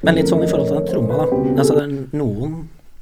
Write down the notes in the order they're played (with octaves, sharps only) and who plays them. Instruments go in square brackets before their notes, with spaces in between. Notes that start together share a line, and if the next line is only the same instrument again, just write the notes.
[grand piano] F2 D3 F3 A3 C#4 A4
A#4
D#5
C#5
C#5
C5
B4
C#2 B2 G3 C4 G4
A4
G#4